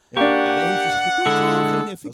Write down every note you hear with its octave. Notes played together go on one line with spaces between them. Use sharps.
A#3 D4 G4 F#5 C#6
D3 G#3 E4 A4